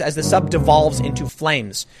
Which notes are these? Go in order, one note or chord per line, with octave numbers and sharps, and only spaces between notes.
G1 D3 D#3 F#3
F1 D2 C#3 C4
C2 B2 B3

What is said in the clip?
as the sub devolves into flames.